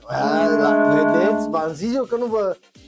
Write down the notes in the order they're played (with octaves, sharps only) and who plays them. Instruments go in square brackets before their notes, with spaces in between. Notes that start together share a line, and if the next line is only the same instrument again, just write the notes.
[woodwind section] G#3 A3 D4